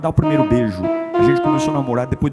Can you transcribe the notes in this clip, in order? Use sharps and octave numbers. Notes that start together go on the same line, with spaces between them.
D#4
E4
F4
D#4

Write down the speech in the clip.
dar o primeiro beijo. A gente começou a namorar, depois